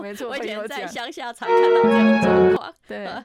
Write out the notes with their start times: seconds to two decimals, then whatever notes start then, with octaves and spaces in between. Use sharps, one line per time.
1.43 F#4 A#4 E5
1.84 A3 C#5 G#5
2.22 F#3 F#4 A4 C5 D#5